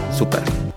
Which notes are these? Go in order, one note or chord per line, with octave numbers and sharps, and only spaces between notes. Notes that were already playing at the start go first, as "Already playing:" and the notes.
Already playing: E4
C#3
E3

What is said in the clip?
Super.